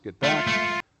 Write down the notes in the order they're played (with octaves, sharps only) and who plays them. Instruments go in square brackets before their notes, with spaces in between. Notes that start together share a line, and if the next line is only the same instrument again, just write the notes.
[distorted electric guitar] A3 [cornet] F4
[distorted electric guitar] A3